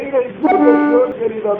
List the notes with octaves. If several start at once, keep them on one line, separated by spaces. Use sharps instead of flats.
D#4
F#5
G4
D4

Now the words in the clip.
inay gurga soo gelido